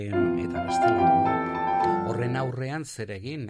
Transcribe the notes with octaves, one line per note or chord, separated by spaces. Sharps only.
E2 C3 F3 F4 F5
F5
G5
F4 F5
F2 E3 G4 G5
A4 A5
A5
G5
G2 D3 F3 A4 A5